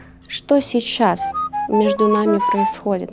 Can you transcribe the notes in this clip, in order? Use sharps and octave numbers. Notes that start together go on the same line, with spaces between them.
G5
D#6
G#5
A5
C#5
C#6
C#6
E4
B5
A5